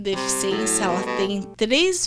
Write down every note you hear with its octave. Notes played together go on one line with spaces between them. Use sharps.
C3 G3
A2 F#3
A3
B2 G3
B2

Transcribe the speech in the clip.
deficiência, ela tem três